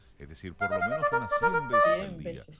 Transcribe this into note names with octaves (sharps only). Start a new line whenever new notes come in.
F5
D#5
F5
D#5
D5
A#4
D5
A#4
A#4
D5
D#5